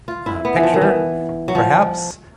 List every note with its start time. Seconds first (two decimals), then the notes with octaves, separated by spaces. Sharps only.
0.08 F4
0.26 E4
0.45 B3
0.56 E3
0.63 F3
0.73 D#3
0.81 E3
1.48 F#3
1.55 F3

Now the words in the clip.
uh, picture, perhaps.